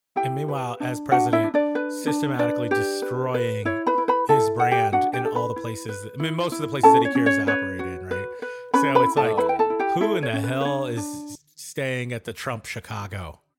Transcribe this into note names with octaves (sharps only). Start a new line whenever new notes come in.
E4 G4 G5
B4
D4
D4 F#4 F#5
E4 E5
D4
D4 D5
B4
D4
D4 B4 D5
G4
B4
B4
E4 C#5
B4 B5
E4
B4 B5
E4 A4 A5
A4 F#5
G4 G5
D4 F#4 F#5
G4 G5
A4
B4 B5
E4
B4
E4
E4
C#4 A4 A5
C#5
C#4
C#5
B4 C#5
F#4
B4
B4
C#4 B4 B5
B4 B5
E4
A4 A5
E4 B4 B5
G5
A4 A5
E4
G4 G5
E4 A4 E5
C#5
C#4
B4
B4
D4 C#5
D4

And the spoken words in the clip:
And meanwhile, as president, systematically destroying his brand in all the places. I mean, most of the places that he cares to operate in, right? So it's like, Oh, yeah. who in the hell is staying at the Trump Chicago?